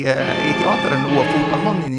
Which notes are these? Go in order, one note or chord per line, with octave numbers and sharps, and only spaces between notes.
C3 F3 G#3 G#4 A5 D6
E3 D4 D#4 G#4 A4 C#5